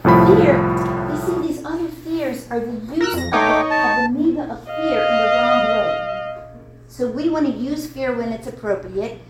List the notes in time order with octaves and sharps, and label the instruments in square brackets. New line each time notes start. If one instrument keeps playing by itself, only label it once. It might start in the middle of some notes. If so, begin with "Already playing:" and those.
[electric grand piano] C2 A2 F3 B5
[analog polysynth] A#4 E6 F#6
F2 A#6
[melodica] A3 G5 D6 [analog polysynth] D#4 C#5
[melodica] A5
[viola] D#5 F5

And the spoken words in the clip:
fear. You see, these other fears are the use of the, of the midah of fear in the wrong way. So we want to use fear when it's appropriate.